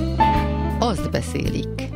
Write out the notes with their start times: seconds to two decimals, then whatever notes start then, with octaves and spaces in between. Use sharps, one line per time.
0.20 B2 G#3 D4 G#4 A5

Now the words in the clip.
Azt beszélik.